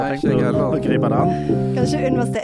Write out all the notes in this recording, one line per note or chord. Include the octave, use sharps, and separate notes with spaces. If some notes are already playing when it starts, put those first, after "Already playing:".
Already playing: G5
C3 D#3 G#3 C4
C2 D#5
C3 D#3 G#3 C4
D2 F5
C3 G3
D2
C3 G3